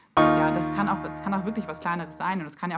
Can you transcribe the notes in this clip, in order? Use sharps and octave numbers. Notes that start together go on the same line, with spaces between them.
D#2 D#4 F4 C#6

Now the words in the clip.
ja, das kann auch, das kann auch wirklich was Kleineres sein und das kann ja